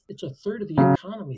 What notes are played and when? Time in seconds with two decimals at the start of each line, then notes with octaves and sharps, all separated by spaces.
0.77 C#3 F#3